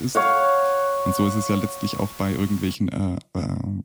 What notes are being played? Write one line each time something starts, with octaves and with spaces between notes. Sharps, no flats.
C#5 F5 F#5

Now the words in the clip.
ist. Und so ist es ja letztlich auch bei irgendwelchen äh, äh,